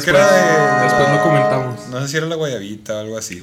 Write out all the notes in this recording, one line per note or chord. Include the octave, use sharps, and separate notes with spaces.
D3 G#3 D#5